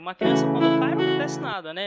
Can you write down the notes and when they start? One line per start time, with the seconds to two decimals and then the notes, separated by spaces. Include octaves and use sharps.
0.21 C#3 E3 A3 F#4
0.60 E4
0.99 F#4